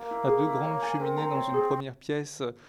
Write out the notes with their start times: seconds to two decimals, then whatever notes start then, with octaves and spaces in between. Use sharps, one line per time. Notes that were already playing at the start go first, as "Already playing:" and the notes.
Already playing: A#3
0.11 E4
0.28 G#4
0.46 E4
0.64 C#5
0.82 G#5
1.00 C4 A#4
1.17 A#5
1.35 C#5
1.54 G#4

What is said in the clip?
à deux grandes cheminées dans une première pièce